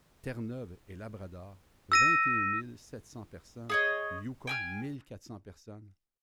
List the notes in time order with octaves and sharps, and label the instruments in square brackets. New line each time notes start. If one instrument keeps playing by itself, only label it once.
[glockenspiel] E6 A#6 D#7
[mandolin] G#4 C#5 D#5
G5 G#5 F6